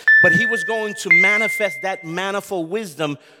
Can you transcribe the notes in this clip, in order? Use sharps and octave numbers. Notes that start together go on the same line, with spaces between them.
A6
C7